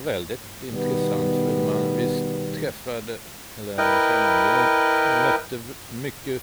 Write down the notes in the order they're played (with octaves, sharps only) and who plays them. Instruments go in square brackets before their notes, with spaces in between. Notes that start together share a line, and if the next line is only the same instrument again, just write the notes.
[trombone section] B2 D#3 G3 B3
[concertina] E4 A#4 B4 D#5 G5